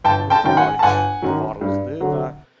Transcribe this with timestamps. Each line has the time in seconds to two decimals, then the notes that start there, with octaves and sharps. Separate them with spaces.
0.04 G1 G5 A5
0.30 G5 A5
0.44 F#2 D#3 F#3 G5
0.57 F#5 G#5
0.79 A5
0.83 G1 F#5 G#5
1.22 F#2 D#3 F#3
1.61 G2
2.00 D3 F#3